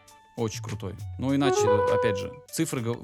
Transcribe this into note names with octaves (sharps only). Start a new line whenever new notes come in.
F#4
G#4
B4
B4